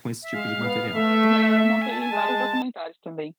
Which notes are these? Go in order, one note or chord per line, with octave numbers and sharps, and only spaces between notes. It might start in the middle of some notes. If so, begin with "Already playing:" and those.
E5
G#3 F5
B3
A3 E5
E5
G#5
A5
G#5
G#3 A5